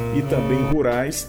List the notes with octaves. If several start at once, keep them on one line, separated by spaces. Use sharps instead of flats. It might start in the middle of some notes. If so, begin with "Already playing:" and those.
Already playing: A#2
C#3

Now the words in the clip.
e também rurais